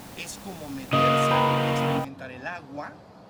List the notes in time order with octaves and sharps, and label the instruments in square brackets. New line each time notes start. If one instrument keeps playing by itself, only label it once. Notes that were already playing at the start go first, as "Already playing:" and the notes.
[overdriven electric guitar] C#3 A#3 [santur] D#5
[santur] B4 G5 A#5